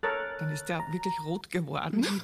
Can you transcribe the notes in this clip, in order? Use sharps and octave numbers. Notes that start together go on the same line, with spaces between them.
A4 A#4 C#5 F#6 A6
A#5